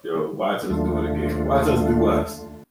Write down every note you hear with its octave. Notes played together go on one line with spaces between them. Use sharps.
D#2 A3 D4 F4